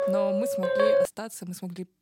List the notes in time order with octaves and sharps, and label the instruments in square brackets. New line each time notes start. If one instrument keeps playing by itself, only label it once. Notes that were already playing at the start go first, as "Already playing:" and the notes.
Already playing: [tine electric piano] C#5
C5
C#5